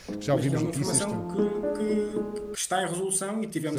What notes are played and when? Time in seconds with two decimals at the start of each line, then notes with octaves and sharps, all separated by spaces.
0.09 G#2
0.33 A1
0.60 A1
0.86 A3
1.11 F3
1.38 G#3
1.63 D4
1.89 G#3
2.16 G#3